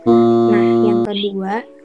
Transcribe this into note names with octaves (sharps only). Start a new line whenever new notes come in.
A#2